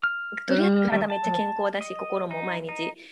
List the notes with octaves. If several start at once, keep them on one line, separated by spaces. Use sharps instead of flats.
F6
D#3
A5
D#5
D#4
D#4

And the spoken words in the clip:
とりあえず体めっちゃ健康だし、心も毎日